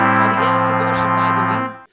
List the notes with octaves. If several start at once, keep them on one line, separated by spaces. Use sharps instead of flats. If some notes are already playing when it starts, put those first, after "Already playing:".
Already playing: A2 G3 C4 E4
A2 F3 C4